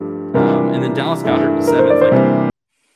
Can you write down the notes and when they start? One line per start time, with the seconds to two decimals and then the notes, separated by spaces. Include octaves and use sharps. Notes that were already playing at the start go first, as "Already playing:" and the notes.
Already playing: G2 F3 A3 G4
0.34 C3 E3 G3 D4 F4 A#4
1.24 G2 E3 A3 E4
1.67 A#4
1.79 C5
1.90 D5
2.01 C5
2.12 C3 E3 G3 A#3 D4